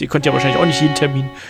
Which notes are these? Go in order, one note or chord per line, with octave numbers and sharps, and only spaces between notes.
C#4 F#4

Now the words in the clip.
Ihr könnt ja wahrscheinlich auch nicht jeden Termin